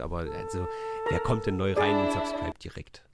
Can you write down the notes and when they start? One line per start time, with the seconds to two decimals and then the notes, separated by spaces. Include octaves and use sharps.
0.24 A4
1.06 A#4 A#5
1.77 D4 E4 G#4 D5